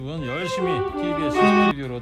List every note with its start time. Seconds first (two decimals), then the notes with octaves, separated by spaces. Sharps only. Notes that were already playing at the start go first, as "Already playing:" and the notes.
0.20 C5
0.59 F#4 G4
0.93 D4
1.36 G#3 F#4 G4 D#5